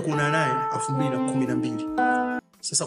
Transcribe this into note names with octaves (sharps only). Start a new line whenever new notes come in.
A4
C4
D#4
B3